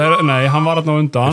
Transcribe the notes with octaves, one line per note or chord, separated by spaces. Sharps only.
C#6
D6
D6
B5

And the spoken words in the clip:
nei, hann var á undan.